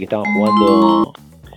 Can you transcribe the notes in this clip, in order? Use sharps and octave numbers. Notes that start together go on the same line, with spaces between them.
G#3
C6
E4
C#6
A#5
E4